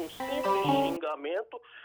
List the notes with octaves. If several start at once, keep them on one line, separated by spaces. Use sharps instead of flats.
C4 B5
G3 G4 B5 E7
D3 C#4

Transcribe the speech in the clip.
um simples xingamento,